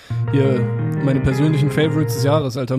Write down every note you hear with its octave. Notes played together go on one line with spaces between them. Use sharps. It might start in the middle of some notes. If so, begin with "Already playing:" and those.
A#2
A#2 A#4
G#3
A#2
D#3
G3
C3
G3 G#4
C3
C3
A#2 A#4
A#2
A#2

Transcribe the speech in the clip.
hier meine persönlichen Favorites des Jahres, Alter.